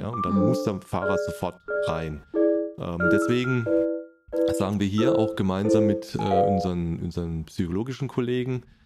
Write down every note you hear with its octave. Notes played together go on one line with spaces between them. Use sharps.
D6
D4 A4 C5
G#4 D5 F6
G#4 D5 F6
E4 G#4 D5
E4 G#4 D5 F6
E6
F6
E4 B4 D5
E4 B4 D5
E4 A4 C5 E6
E4 A4 C5
G#5
G#4 B4 D5 F5